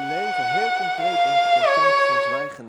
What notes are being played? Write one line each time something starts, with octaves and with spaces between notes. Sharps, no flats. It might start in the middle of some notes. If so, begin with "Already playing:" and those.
Already playing: F#5
F5
C#5